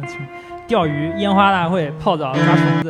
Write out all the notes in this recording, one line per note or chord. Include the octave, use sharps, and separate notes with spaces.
F4
F#2 E4 E5
D#3
D3 E3